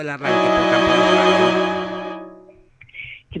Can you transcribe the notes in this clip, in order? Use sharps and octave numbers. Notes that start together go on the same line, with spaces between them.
F#3 D#4 E4 D5 D#5 G#5